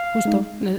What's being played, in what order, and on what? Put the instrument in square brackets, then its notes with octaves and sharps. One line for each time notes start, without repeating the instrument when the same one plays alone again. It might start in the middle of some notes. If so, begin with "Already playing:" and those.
Already playing: [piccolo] F5
[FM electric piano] G#3 D#4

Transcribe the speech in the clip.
justo, no-